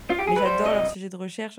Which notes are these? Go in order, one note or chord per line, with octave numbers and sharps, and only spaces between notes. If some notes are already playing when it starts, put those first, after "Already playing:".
F4
G4
G#4
B4
G3 C5
C2 D#5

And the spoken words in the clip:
Mais j'adore leur sujet de recherche.